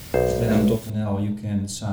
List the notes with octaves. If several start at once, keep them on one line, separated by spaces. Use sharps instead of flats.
B1 C5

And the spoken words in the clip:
blenheim.nl, you can